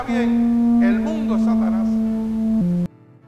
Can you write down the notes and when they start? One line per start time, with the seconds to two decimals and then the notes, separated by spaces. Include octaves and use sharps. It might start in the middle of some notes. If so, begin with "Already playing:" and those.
0.08 A#3
0.93 A3
2.61 F3